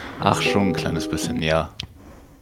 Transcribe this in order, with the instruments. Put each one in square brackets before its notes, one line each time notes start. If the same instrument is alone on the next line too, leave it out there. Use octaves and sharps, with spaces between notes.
[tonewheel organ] D#3 [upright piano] B4
[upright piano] G#4
[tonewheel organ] B3 [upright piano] G4 B4
[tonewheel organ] D#3
D#4
[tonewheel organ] F3 [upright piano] B3